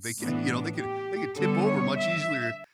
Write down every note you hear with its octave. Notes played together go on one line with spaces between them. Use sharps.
A2 E3 B3 D4
G4
D3 G3 B3 A4
C#5
E5